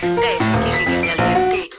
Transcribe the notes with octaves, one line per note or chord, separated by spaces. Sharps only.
F3
A#4
A2
D#1
B6
F2
D7
A#1
F#4